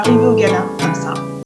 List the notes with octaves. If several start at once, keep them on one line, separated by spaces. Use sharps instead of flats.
E2 A2 A3 C4
G3 C#4
C#3 E3 G3 B4
G4